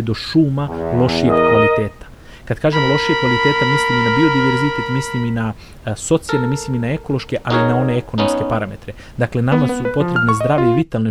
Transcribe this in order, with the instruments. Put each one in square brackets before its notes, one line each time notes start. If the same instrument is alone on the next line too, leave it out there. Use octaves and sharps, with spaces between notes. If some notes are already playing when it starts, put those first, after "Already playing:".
[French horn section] E2
[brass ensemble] A#4 D#5
[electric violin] A#4 B5
[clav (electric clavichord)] A4 A#4
D#4 F#4 G#4 A#4 C#5
B3 C#4 D#4
[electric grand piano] B3
B3
B4
F3
F6
C#6
D#5
F4